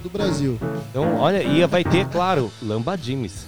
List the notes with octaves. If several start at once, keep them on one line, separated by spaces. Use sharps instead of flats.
G2 D#3 F#3 A3 C#4
C#3 E3 A3
A2 F3 A#3 D4
E3 G3 C4
F2 C3 D#3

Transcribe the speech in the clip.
do Brasil. Então, olha, e vai ter, claro, Lamba Jimmy's.